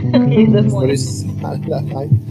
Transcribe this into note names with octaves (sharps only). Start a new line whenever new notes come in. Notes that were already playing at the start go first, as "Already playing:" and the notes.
B2
B3
C#3
A3
C3